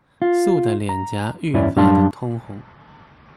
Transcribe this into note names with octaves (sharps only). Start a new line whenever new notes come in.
F4
A#5
E2 G2 E3 C#4 E4 D5
F#2 G3 D4 F5 A5 C6